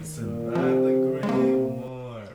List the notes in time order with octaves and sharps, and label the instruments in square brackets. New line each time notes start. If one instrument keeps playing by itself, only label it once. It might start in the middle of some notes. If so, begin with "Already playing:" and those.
Already playing: [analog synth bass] D#3
[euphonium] A#2
[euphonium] C3 [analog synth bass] F3
[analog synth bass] G#3
[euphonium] C3 [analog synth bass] A#3